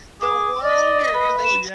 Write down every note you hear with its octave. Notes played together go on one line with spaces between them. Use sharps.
G#4 D6
D5 D#5
B4
E7